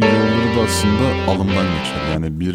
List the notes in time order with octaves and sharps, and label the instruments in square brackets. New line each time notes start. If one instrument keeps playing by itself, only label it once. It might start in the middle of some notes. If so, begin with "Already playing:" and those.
[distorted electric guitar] G3 [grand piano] A#3 A4 C#5
[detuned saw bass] F2
[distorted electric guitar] C2 C4